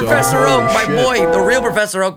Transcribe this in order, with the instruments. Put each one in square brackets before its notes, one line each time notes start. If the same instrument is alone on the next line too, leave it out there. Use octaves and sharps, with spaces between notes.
[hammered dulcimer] C3 A#3 G4 [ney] E5
[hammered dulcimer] E3 [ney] B4